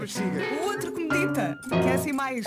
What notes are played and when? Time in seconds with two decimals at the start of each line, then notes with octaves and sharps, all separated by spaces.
0.15 F#2 F#3 B3
0.39 F#4 G#4 A4
1.10 C#3 D4 F6
1.71 F#2 A#2 F3 F#3 D#5 E5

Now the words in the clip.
mas siga. O outro que medita, que é assim mais.